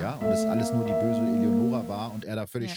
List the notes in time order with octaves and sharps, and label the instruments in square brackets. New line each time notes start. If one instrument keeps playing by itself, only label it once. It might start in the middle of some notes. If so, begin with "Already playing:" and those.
[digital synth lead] A3 [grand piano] E5
[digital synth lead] A#3
[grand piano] E5